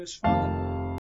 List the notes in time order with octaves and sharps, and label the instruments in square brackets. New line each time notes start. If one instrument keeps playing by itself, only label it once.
[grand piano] F1 F2 C3 D#3 F5 A5